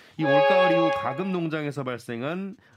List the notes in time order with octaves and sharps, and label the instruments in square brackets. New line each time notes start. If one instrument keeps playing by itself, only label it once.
[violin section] G#4 C#5 G#5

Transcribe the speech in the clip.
이 올가을 이후 가금 농장에서 발생한